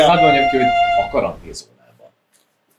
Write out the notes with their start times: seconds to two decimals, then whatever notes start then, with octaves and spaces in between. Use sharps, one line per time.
0.15 F5
0.59 F5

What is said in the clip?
hadd mondjam ki, hogy a karanténzónában.